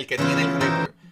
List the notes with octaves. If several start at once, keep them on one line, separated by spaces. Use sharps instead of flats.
C#3 E3 A3 B3 F4
D#3 E3 D#4 A#4 C5